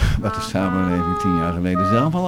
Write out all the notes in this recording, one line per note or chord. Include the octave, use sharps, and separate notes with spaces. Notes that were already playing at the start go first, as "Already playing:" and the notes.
A3
B3
A4
G#4
D#5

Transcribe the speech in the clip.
wat de samenleving tien jaar geleden zelf al